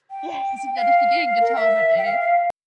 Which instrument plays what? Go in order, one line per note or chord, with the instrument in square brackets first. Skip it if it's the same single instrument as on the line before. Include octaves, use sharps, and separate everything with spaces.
[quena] G5
F5
A#4
E5
G5
F5
F5